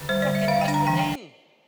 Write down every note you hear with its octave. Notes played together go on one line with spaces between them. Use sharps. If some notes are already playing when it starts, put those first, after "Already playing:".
Already playing: D3
G3 C5
D5
G3
E5
D3 F5
G5
D4
A#5
E3 G5
G5